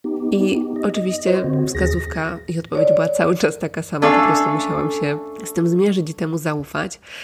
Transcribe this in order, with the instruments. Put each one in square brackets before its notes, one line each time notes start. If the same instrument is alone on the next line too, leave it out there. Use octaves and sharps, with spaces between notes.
[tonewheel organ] B3 D#4 G4
D#5
F4 C5 C#5 D#5
D3 C4 F#4
D#2 G#4 A#6
[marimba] C#5 D5
[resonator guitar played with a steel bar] A3 C#4 D4 A4 F5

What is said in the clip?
I oczywiście wskazówka i odpowiedź była cały czas taka sama, po prostu musiałam się z tym zmierzyć i temu zaufać.